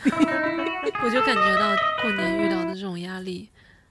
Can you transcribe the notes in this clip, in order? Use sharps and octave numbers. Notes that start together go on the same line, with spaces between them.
E4
D#4
E4
F#4
G#4
A4
D#5
E5
D#5
B4
E4
E4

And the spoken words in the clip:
力。我就感觉到过年遇到的这种压力。